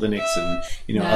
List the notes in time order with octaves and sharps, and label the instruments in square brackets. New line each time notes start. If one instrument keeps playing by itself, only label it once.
[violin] E5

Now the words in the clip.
Linux and you know Yeah.